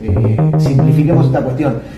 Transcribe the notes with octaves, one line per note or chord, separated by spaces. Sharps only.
F#2
A#2
A2
D#3
D#3
C#3
D#3
C3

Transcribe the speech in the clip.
Eh, simplifiquemos esta cuestión.